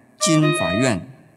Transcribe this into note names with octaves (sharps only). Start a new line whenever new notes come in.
D#5 D6
F4 D#5
E5